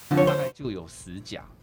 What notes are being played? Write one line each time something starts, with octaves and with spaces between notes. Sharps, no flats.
F2 D3 F3
C#5
C5